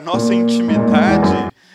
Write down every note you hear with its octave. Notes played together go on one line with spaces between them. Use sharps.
A#2
G#2
A#2
G#2
E2
F#2